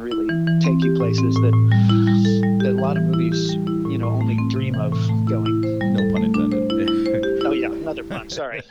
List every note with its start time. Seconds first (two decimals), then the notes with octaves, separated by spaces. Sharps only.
0.11 E4
0.29 E3
0.47 E3
0.64 C4
0.82 G4
1.00 A2
1.18 C4
1.36 A2
1.53 A2
1.72 G3
1.89 E4
2.07 G3
2.25 A4
2.43 G3
2.60 G4
2.78 E3
2.96 E3
3.14 E4
3.32 G4
3.49 G3
3.67 E4
3.85 A2
4.03 A2
4.21 A3
4.38 C4
4.56 C3
4.74 E3
4.92 A2
5.09 A3
5.27 E4
5.46 E4
5.63 C5
5.81 G3
5.98 A4
6.16 A3
6.34 D4
6.52 C5
6.70 E4
6.88 E4
7.06 C5
7.23 G4
7.41 E4